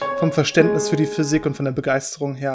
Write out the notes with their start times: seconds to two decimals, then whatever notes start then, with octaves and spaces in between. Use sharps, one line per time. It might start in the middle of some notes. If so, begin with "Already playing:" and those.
0.02 C#5
0.59 G#3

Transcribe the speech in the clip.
vom Verständnis für die Physik und von der Begeisterung her.